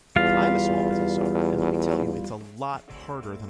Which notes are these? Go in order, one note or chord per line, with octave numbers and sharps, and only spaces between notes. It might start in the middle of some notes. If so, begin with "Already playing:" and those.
E2 G3 F4 F5